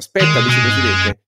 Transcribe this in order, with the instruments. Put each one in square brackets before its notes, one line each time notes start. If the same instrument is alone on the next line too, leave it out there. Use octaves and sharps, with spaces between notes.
[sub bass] D#3 [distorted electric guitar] G#3
[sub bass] B2
[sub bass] B2 [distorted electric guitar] G#3
[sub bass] G#2
F#2